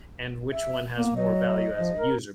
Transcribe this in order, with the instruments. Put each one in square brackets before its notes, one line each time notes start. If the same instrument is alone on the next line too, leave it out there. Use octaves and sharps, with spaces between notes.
[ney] E5
[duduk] A#3 [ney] B3
[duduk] F#3 [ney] D#5
[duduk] F3
A#4